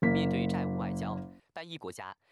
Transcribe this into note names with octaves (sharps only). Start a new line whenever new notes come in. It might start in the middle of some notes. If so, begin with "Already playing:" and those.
F#1 A#3 B6